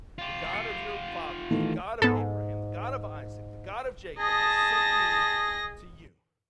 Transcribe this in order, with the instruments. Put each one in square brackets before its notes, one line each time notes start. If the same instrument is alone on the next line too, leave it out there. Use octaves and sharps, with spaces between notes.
[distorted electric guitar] F4 G4
[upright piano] C#7
D#3 E3 A3
[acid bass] G#2 [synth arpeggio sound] B3 A4
[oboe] G#4 [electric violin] D#5 A#6 [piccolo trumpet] A5